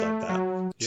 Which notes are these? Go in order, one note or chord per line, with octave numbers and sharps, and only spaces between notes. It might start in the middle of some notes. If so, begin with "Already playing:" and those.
Already playing: A3
F#3